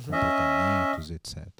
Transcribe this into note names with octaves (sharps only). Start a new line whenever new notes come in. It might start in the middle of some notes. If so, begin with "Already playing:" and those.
C#4 D#5 E5